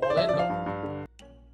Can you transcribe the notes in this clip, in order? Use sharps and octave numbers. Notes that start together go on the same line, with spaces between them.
C5
D5
F3 E5
D5
F3
F5
G2
G2
D3